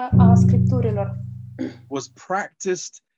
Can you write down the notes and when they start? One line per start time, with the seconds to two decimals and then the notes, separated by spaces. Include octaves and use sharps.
0.12 G2 B2 F#3